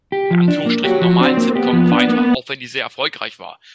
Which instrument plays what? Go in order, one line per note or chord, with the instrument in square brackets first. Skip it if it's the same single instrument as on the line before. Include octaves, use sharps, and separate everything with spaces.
[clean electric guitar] G4
F3
D4
A#3
[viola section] F#3 F#4 [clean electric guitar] G4
[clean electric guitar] F3
[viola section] C4 [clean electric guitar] D4
[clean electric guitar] A#3
[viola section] B3 [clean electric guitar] G4
[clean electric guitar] F3
D4
A#3